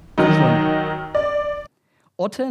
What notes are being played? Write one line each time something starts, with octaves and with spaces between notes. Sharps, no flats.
D#3 F#3 D#4
D5